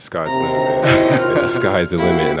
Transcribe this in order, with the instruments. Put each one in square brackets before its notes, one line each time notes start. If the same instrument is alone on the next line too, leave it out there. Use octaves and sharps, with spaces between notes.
[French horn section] D#2 C3 [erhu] A#5
[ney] E4 [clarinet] F#4 [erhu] D#5
[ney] F4 [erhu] F6
[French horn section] D#3 F#4 G4 [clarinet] A#3 [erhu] E4 [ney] F5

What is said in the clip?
sky's the limit, man. it's the sky's the limit, and